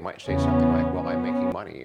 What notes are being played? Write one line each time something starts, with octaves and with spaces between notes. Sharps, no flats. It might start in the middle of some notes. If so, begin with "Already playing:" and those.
E2 C#3 E3 B3 C#4
B3 C#4